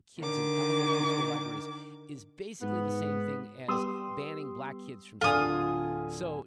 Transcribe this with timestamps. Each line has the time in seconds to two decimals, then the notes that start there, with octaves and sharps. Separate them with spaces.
0.18 D3 D#3 D6
2.62 G#2 B3
3.68 G3 B3 G4 C6 D#6 E6
5.21 D1 D3 F4 A4 G#5 D#6